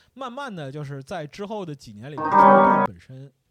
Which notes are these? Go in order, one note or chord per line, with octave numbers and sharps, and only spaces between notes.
D#3
D#4
G3
C#4
B3